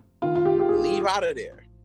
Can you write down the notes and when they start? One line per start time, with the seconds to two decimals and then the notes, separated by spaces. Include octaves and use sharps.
0.22 D#3 F4
0.35 F4
0.45 G4
0.57 G#3 G4
0.69 G#4